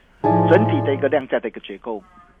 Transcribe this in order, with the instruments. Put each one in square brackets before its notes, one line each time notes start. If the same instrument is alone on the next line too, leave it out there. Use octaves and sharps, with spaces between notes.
[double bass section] A2 F3 [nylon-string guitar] D#4 E4 G#4 [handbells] D5 G#5 A5